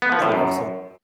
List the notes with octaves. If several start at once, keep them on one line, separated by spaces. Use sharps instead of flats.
B3
F3
A2
F#2